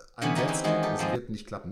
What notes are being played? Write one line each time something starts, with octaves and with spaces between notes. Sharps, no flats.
D3 E3 G3 B3 C#4 B4
D3 E3 C#4 D#4 E4 A#5
C4 D#4 B4
D#3 E3 G#3 B3 F#4
D#4 G4 A4
G#2 F3 G#3 C4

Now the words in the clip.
ansetzt, das wird nicht klappen.